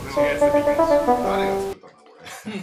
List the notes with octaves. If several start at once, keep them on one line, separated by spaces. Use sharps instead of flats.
D4
D4
D4
D4
E4
D4
B3
G3